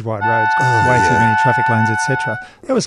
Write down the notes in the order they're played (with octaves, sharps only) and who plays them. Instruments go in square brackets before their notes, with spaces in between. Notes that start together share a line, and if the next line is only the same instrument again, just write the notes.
[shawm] F#5 [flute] A5